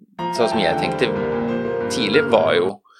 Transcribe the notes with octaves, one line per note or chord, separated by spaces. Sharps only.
F3 A#5
A3 G5
E2 A5
G5
D3
G3 C5
A#3
C2 A#4
A#2
F3 C5
A#3
G2
D3
A#3 F6
A2
A2